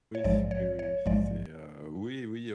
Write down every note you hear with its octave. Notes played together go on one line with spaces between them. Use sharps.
C#5
A#1 G#2 F3 G#3 D5
C#5
C#5
A#1 G#2 F3 G#3 D5